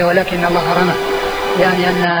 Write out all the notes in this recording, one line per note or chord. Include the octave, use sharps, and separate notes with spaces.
G4 B4 F#5 G#5 B5 D6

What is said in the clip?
ولكن الله رمى. يعني أن